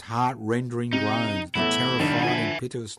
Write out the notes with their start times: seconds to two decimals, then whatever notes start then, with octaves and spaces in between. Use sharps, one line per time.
0.93 C3 D#4
1.55 E2 A2 A3 E4
1.99 G#1 D#3 G3 D4 E4
2.23 D3 F3 E5 G#5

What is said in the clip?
heart-rendering groans, the terrified and piteous